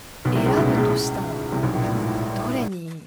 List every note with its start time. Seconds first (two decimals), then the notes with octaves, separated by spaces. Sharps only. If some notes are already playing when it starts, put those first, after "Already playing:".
0.25 B1 B2
0.36 C2 C3
0.46 C#2 C#3
0.57 B1 B2
0.68 A2
0.78 C#2 C#3
1.52 C2 C3
1.63 B1 B2
1.73 A#1 A#2
1.84 A2
1.94 G#2